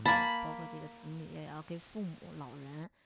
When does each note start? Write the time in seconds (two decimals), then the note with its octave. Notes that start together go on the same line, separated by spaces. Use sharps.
0.05 A#3 A5 B5